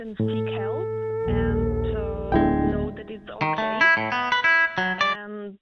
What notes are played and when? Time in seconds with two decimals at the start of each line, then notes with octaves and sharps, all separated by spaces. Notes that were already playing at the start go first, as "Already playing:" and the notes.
0.20 A2 A4
1.22 A#1 D#2
2.32 D1 G#3 B3 D4 E4 G5
3.42 D#3
3.58 A3
3.81 E4
3.97 A2
4.12 B3
4.32 B4
4.44 E4
4.78 F#3
5.01 D5